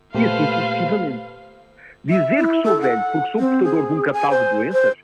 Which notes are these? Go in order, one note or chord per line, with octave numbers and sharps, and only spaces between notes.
A#2 A3 G4 A4 B4 C5 F5
E5
E4
A4
F#5
C4
G#4
G#5
C5
C5